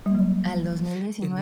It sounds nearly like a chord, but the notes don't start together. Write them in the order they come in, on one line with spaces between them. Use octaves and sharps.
G3 A#3 F#3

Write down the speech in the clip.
al 2019.